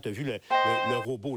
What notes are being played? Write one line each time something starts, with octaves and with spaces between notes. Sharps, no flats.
C5 D#5 G5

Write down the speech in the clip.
tu as vu le, le, robot.